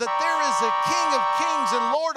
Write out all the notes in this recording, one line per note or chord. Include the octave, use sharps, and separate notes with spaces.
D5 G5 A#5 B5 C#6 E6